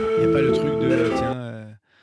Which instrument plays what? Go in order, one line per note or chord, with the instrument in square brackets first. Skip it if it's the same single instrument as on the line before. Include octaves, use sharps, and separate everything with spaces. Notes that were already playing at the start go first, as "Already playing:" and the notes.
Already playing: [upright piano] A3 [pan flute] A4
[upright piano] E2
A3
E3
[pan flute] C5
A#4
A4
[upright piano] C4 [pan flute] G4